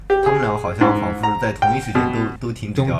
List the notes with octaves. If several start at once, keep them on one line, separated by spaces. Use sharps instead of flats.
G4
G#4
G#2
A#5
G5
B2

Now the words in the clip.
他们两个好像仿佛是在同一时间都都停止都掉了。